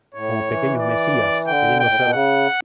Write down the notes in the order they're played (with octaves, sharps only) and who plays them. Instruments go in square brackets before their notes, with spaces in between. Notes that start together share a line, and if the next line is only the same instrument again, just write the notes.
[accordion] A2 [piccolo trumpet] C#5
[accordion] E3
[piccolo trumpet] D5
[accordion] D3 [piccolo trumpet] G5
[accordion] B2 [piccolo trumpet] G5
[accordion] A2
B2
[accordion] C#3 [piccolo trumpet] F#5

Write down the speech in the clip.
como pequeños mesías, queriendo ser